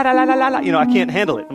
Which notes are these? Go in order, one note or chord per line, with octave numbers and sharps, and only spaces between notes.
D#4
E4
D#4
C#4
B3
D#4